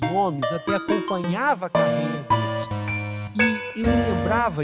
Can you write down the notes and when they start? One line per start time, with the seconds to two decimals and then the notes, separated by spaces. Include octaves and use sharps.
0.02 B2 D#4 F5
0.42 D5 D#5 D6
0.67 E4 D#6 F6
0.88 D#4 E4 F#4
1.08 C6
1.24 F3
1.75 E3 A#3 D5
2.30 A2 D5 B5
2.71 G#2
2.88 D7
3.39 B4 G#6 C#7 E7
3.84 C#2 F#2 A#3 D5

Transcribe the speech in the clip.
nomes, até acompanhava a carreira deles. E eu me lembrava,